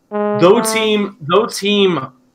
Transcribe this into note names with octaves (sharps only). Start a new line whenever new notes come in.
G#3
A3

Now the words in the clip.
though team, though team